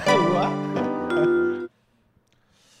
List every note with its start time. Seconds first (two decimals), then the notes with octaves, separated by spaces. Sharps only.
0.06 D3 G3 D5 B5 D6
0.74 B3 D#4 G4
1.10 F4